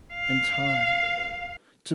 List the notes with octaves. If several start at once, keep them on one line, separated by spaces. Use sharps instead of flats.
F5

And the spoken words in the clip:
and time, to